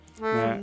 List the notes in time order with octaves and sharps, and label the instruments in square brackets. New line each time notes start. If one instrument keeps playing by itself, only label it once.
[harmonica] A3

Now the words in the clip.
né?